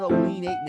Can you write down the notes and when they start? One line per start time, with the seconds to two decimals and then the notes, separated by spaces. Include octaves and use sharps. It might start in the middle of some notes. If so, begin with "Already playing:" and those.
Already playing: G5
0.09 F3 A3 C4 E4
0.47 F#5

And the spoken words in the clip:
to lean eight and